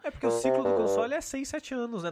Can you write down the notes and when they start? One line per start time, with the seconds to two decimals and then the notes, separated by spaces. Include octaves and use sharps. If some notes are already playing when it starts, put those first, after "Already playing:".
0.23 A#2
0.44 C3
0.65 G2
0.77 F2
0.86 G2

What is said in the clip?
É porque o ciclo do console é 6, 7 anos, né?